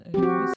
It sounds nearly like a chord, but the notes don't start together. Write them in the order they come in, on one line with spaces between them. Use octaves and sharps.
G4 C4 F#4